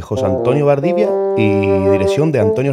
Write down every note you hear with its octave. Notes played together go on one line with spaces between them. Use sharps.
C3
A#2
F3
G3
A3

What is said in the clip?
José Antonio Bardivia y dirección de Antonio